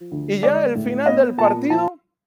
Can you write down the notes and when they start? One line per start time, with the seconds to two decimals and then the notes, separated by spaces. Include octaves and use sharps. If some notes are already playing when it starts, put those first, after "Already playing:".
Already playing: F3
0.11 D2
0.42 G#3 D5
0.75 A2
1.06 B3 D#5
1.38 A#2 A5
1.70 F3 A5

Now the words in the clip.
Y ya el final del partido